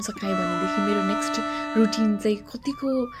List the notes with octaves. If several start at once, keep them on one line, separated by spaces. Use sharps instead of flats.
D4 E5